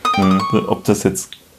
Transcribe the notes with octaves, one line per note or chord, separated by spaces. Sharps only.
D#6
G5
D6
D#6
C#6